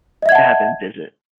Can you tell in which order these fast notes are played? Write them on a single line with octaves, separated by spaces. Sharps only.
D#5 E5 G#6 F#5 A5